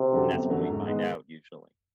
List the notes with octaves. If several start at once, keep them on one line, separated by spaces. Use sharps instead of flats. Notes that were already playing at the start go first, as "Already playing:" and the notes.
Already playing: C3
F#2 D3 F#3 A3
G1
F#2 D3 F#3 A3
G#2
D#3 G#3 B3